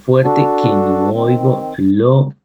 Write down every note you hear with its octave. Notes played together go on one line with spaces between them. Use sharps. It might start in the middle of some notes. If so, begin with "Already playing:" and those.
D4 F#4 A4
D#3 C4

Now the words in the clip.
fuerte que no oigo lo